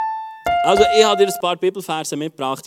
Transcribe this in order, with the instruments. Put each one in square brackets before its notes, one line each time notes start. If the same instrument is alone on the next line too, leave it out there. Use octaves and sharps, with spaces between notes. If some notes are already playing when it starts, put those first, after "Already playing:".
Already playing: [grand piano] A5
F5
F5